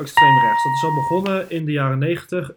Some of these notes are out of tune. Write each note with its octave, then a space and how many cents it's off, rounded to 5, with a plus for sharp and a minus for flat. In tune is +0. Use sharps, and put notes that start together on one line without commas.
A#5 +10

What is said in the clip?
extreem rechts. Dat is al begonnen in de jaren 90.